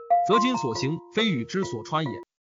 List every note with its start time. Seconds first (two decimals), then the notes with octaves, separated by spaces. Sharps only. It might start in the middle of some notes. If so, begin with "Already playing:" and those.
Already playing: A#4
0.10 F5
0.33 F4 C6
0.54 A#5
0.75 F4
1.19 A#4
1.63 F4
2.06 F4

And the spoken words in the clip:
则今所行，非禹之所穿也。